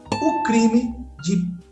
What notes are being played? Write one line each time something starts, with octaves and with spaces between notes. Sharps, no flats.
A5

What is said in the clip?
o crime de